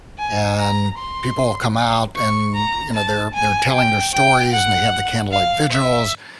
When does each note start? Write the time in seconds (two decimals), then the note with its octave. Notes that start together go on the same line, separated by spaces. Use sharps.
0.19 G#5
0.59 A#5
0.98 C6
2.16 C#6
2.55 A#5
2.94 A5
3.34 G#5
3.74 G5
4.13 G5
4.53 F#5
5.31 F5
5.71 E5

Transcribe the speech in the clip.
and people come out and you know they're they're telling their stories and they have the candlelight vigils,